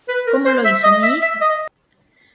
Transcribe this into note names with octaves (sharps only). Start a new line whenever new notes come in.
B4
A#4
C5
E5
D#5
E5
E5
D#5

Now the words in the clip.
como lo hizo mi hija.